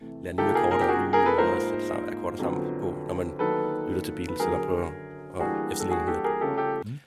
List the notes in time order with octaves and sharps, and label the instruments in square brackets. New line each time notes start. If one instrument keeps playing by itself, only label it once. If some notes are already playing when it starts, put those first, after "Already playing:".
Already playing: [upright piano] C3 E3 A3
[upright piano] C3 F3 A#3 D#4 [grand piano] G4 A4
[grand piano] G#4 A#4
G#4 A#4
G4
F#4 G#4
G#4 A#4
A4 B4
[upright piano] G#2 F3 A#3 D#4 [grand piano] A#4 C5
[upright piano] F2 D3 F#3 B3
[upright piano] D#3 F#3 A#3 D#4 [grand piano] A4 B4
[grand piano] B4
[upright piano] F#2 D3 F#3 [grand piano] G#4 A#4
[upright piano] E3 G3 A#3 D4 [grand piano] F#4 G#4
[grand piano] A4
F#4 G#4
G4 A4
G#4 A#4
[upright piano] C#3 F3 A3 C#4 [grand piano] G4 A4
[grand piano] G4 A4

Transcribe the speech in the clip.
lære nye akkorder og nye måder at sætte sammen, akkorder sammen på, når man lytter til Beatles, eller prøver at efterligne dem lidt. Mm.